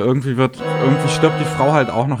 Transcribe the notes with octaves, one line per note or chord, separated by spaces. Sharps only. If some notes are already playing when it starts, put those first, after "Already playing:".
D#3 C4 D#4 B4 C#5 F#5 C#6 E6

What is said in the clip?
Irgendwie wird, irgendwie stirbt die Frau halt auch noch.